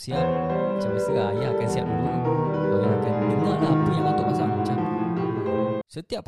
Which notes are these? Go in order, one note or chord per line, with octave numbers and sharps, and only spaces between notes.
E2
C5
C#5
E2
G3 C5
G3
B4
G3
G3 A#4
G3
A4
G3
E2
E2
B2
D#3 A#4
G3
B4
G3
G#2 A4
G3
G#4
G#2
D#3
D#3
F4
G#2
G3 F#4
G#2
G#2
A2
F3
A2
A2 G4
G#3
C5
A2